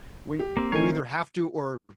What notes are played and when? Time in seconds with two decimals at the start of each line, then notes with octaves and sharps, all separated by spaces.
0.39 G4
0.57 A#3 C4
0.72 D#3 A3 C4 E4 A#4 C#5 G#5 C7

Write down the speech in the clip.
when you either have to or